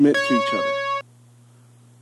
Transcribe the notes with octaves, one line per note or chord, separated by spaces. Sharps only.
C#5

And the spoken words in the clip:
meant to each other.